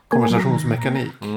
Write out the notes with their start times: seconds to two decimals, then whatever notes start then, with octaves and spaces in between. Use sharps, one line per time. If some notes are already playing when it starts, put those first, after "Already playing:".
0.12 A#3 G#5
0.30 F#3 G#5
0.40 A#5
0.48 D#3
0.65 A#2
0.84 A#3